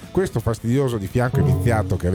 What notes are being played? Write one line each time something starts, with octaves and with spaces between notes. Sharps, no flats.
C#3
D3
C3
F#2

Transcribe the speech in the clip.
Questo fastidioso di fianco e viziato che Mm.